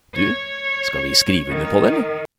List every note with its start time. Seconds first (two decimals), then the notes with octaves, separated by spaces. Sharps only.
0.14 C#5
1.49 D#3